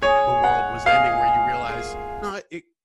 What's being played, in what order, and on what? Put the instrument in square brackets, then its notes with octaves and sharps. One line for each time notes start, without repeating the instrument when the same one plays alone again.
[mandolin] D#4 G#4 D#5 G#5 [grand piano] C#5
[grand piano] F#5
[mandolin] D#4 G#4 D#5 G#5 [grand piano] F5
[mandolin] A#3 F4 G#4